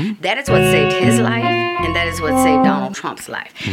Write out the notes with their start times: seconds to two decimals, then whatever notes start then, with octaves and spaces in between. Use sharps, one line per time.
0.47 C#2 B2 D#3 F#4 C#5
1.03 A#2 A#3 B3
1.40 F4
1.79 F1 C#6
2.28 C4
2.64 G3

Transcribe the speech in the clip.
That is what saved his life. And that is what saved Donald Trump's life.